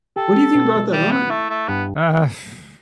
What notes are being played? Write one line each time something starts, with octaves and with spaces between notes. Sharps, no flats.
G4 A4
B2
G3 E4
B3
A3 E4
A3
G2 B3